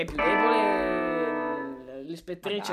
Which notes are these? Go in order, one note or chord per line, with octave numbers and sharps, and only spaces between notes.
B3 D#4 E4 A4 D5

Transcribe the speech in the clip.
è più debole mh, l'ispettrice,